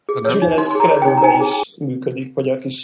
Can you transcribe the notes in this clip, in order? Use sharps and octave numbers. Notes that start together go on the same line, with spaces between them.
G#4
C#5
D#4
D#4 C6
C6
G#4 A#5
C#5
G5
D#4
A#5
D#4 G#5
G#4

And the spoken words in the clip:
nem? És ugyanez Scrabble-be is működik, hogy a kis...